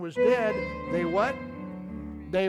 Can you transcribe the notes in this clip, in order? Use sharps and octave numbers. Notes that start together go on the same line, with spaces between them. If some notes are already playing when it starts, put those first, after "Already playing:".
F#2 E3 B3 B4
D2 D3 F#3 C5
D2 C3 F#3 B3 C5
F#2 E3 B3
D2 D3 F#3
D2 D3 F#3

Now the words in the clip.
was dead, they what? They